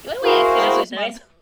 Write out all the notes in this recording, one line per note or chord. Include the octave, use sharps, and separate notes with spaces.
E4 F#4 G#4 A#4 C5 F5